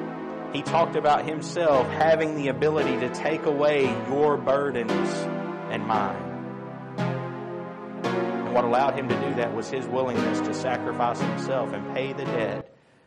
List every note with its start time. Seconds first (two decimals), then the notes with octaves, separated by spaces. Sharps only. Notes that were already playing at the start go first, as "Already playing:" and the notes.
Already playing: E3 A3 C4 D#4 F#4
0.67 C#3 E3 G#3
1.72 F#2 D#3 G#3
2.78 F3 G#3 B3 E4 A4
3.83 A2 F#3 B3
4.88 E3 G3 B3 D4 F4
5.93 C3 E3 G3 B3
6.98 C3 F3 G#3
8.04 B2 F#3 A#3 C#4 F4
9.09 A2 E3 G#3 C#4 F#4
10.14 G#2 D#3 G3 B3 D#4
11.20 C#3 F3 G#3 C#4
12.25 C#3 E3 A3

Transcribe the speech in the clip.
He talked about himself having the ability to take away your burdens and mine. And what allowed him to do that was his willingness to sacrifice himself and pay the debt